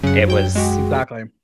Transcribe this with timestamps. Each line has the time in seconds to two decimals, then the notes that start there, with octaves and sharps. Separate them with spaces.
0.03 F#2 C#3 F#5
0.28 F#3 G5 G6
0.55 G#3 F#4 G4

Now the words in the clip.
It was exactly.